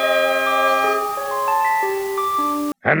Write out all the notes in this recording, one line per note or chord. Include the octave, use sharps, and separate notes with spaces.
D#5
D6
G#4
C#5
C6
A5
B6
G4
D6
D4